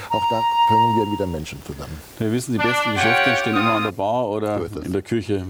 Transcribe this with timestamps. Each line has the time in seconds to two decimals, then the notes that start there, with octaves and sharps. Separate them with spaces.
0.10 A#5
2.58 D4
2.96 F4 G4 C#5 F#5 G5
3.54 C4 F4 D#6